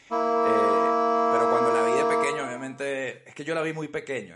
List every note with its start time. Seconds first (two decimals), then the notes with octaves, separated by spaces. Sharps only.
0.11 A#3 E4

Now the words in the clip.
Eh, pero cuando la vi de pequeño, obviamente, es que yo la vi muy pequeño.